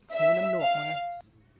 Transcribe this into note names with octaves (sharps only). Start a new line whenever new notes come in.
E5
F5